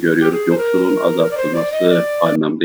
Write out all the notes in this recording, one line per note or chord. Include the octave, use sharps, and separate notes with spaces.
G4
G#4
C5
A#4
A#4
D5
C5
D5
D#5
D5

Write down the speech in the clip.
görüyoruz. Yoksulluğun azaltılması anlamda